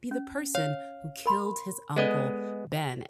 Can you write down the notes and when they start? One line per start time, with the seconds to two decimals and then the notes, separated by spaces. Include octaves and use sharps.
0.11 C#4
0.55 C#5 F5
1.26 A#4 B5 C6
1.96 G#3 B3 A4 D5 D#5 D#6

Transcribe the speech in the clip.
be the person who killed his uncle Ben.